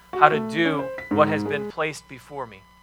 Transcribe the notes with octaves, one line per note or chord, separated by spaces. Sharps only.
F#4
A3
C#4
C5
B6
G#2
G#3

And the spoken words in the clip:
how to do what has been placed before me.